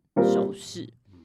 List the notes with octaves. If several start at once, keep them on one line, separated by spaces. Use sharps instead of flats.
A#2 G3 C4 F4 A#4